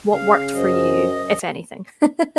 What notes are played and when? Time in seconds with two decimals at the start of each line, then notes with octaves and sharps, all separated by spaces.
0.13 C#3 F5
0.55 F#2 C5 D#5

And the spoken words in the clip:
What worked for you, if anything?